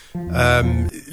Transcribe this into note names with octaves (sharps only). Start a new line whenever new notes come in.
F3
E2
E3
E2 F3